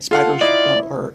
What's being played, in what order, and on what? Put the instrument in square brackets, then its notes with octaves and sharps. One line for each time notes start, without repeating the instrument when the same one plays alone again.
[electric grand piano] F4 F5 F#5 [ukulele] A4
[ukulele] D#4 E4 D#5 [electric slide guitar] D5